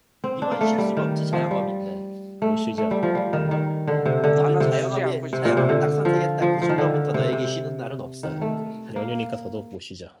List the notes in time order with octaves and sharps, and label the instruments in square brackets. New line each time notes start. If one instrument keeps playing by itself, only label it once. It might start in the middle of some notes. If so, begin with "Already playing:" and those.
[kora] C4
D4
A#3
A3
G3
D#3
F3
G3
A3
A3
G3
F3
G3
D#3
D#3
D3
C3
D3
C3
C3
A#2
C3
D3
F3
F3
F3
D#3
D3
C3
C3
D#3
A3
A#3